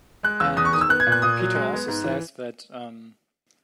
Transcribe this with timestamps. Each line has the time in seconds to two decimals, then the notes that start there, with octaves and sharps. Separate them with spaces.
0.23 G#3 F#6
0.40 E2 E6
0.57 E2 D#6
0.65 C#6
0.73 D#3 D#6
0.81 E6
0.89 B3 F#6
1.00 G#6
1.07 A#2
1.12 F#6
1.22 A#2 D#6
1.39 F#3
1.55 G#3
1.72 B3
1.88 G#2
2.04 E3